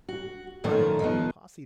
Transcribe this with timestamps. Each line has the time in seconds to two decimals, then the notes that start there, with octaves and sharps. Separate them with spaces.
0.08 F#4
0.64 F#2 A#2 D#3 A3 C#4
1.00 D#3 F3 B3